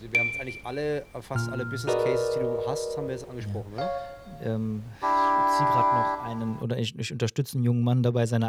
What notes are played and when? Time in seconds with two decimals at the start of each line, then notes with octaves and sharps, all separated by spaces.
0.15 D7
1.35 A#2 F6
1.87 F#4 G#4 A#4 B4 D5 D#5
3.78 C#5 F5
5.02 D4 E4 G4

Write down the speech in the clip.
Also wir haben jetzt eigentlich alle, fast alle Business Cases, die du hast, haben wir jetzt angesprochen, oder? Ähm, ich ziehe gerade noch einen, oder ich, ich, unterstütze einen jungen Mann dabei, seine